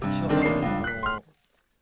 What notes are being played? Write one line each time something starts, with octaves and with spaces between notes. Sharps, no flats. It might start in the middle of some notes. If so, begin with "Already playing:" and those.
G2 C3
G2 D3 D#3 C4 D4
A1 A#3 D4 D#4 C7
C#2 G2
F#6 B6
C6 F6